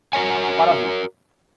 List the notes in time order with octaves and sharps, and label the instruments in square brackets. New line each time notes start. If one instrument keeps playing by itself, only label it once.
[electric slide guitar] F#4 A#4 C#5 G#5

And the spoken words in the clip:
Maravilha.